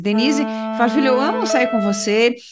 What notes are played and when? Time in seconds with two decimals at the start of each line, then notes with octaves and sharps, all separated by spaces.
0.13 A3
1.49 E5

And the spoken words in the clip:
Denise fala, filho, eu amo sair com você,